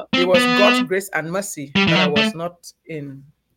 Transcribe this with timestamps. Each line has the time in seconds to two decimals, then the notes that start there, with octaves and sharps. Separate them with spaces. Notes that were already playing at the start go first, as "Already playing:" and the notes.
0.14 C4
0.35 B3
1.76 G3
1.87 E3
1.96 F#3
2.17 A3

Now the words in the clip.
it was God's grace and mercy that I was not in